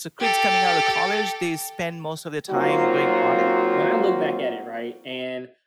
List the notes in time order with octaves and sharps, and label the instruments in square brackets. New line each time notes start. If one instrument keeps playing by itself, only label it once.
[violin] G4 A4
[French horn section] F#3 A#3 C4 D#4 F4 F#4